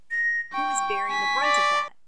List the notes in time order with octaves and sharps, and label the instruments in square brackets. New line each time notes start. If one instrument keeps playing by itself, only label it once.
[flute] A#6
[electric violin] G5 [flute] C#6
[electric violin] G#5 B6
[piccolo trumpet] D5